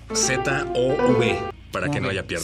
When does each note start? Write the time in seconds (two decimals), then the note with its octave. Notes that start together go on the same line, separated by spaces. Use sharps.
0.10 A3 A4
0.23 G4
0.37 G4
0.50 F4
0.70 F4
0.89 G4
0.99 B3 B4
1.09 A3 A4
1.18 F4
1.28 G4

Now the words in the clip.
Z-O-V, para que no haya pierde.